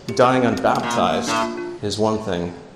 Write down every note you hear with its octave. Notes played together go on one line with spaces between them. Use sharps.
G4
C4
C4
C4
A3
A#2 A#3
A#3
A#3
A2 D4
F4
F4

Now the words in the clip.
dying unbaptized is one thing,